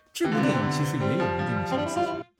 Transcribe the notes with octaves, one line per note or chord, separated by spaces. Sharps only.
E3 G4
D3 F4
C3
D4
D3 C4
D3 B3
G3 C4
F3
F3
G3
F3
F3 C4
G3 D4
E4
G3 F4
E4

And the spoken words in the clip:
这部电影其实也有一定的相似性。